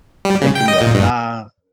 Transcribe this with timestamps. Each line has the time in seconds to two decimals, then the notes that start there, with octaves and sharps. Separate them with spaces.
0.25 G3
0.42 C#3
0.55 G5
0.68 D#5
0.81 A#2
0.95 G2